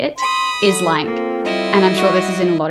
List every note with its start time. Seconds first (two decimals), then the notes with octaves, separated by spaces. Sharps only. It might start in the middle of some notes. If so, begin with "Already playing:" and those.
0.18 B5 C6 D#6
0.62 F#3 A4
1.05 A#3 C4 F4
1.45 G3 E4 D#5
1.96 F#4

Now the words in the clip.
it, is like, and I'm sure this is in a lot